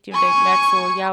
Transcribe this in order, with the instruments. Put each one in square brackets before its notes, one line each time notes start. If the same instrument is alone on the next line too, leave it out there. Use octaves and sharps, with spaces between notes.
[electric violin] G#5 C#6